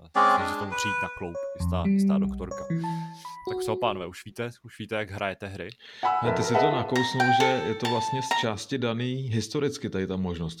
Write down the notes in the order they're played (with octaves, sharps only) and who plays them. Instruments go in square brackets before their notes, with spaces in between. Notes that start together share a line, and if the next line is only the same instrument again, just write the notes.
[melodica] G#3 C4 C#4 D5
G#3 D4
B4
[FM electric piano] C#5
F2
G3
B1
C#5
E3
A5
B5
F#4
[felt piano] F#5 G#5 B5 E6
F2 A#4 B4 E5 A5
A4 A#4
G#4 B4 D#5 E5 F#5 A5
F4
[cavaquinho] A#5
G5
A4
A5
A#5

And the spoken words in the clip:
snaží se tomu přijít na kloup jistá, jistá doktorka. Tak co, pánové, už víte, už víte, jak hrajete hry? Ty si to nakousnul, že je to vlastně z části daný historicky tady ta možnost,